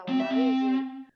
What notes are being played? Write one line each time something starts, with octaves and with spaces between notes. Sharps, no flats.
C4
E5
C4